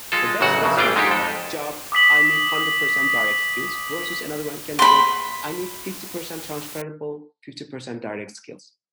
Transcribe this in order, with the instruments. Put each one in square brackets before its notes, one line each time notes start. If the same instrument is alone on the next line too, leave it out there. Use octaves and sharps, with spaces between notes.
[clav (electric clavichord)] G#3 F4 A4
A1 F#2 C#3 F#3 F#4 F#5
G2 C#3 F#3
A1 E3 G3 F4 G#4 G5
G#2 G#3 D4 D#4 G4
F2 A4
[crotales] D6 D#6 B6 F#7
[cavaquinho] B5 C6